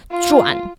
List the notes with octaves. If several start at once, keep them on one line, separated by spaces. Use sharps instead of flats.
F4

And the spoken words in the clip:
赚。